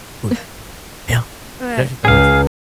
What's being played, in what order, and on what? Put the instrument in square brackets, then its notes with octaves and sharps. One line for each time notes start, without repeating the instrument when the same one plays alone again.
[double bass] C#2 [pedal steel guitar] G#4 F5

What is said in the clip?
Cool. Là, Ouais. j'étais en mode,